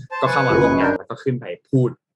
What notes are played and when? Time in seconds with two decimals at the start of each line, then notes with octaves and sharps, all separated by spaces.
0.11 C5 A5
0.26 B4 G#5 C#6
0.50 F#1
0.63 F#2 D#5
0.80 D4 A#4 G6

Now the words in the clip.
ก็เข้ามาร่วมงานแล้วก็ขึ้นไปพูด